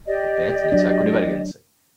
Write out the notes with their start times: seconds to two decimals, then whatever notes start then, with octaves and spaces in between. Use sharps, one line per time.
0.07 G4 D5 D#5
0.72 F#3 D4